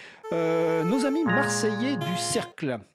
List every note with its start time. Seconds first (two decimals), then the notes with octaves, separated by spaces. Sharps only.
0.24 A4
1.26 A#2 G#3 A#5
2.01 F4